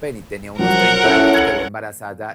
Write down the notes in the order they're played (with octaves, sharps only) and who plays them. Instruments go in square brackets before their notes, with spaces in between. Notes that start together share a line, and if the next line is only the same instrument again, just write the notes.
[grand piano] F3 F#3 [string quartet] A#4 F#5
[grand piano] C#4 E4 A4
G#6 C#7 F#7